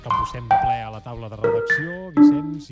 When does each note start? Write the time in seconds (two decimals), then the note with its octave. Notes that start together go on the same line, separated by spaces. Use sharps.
0.11 C6
0.51 G5
1.44 A#4
1.70 A6
2.17 D4